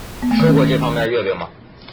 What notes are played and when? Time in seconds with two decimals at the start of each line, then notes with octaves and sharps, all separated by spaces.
0.22 B3
0.31 A3
0.40 D#3
0.48 C#4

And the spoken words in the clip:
收过这方面月饼吗？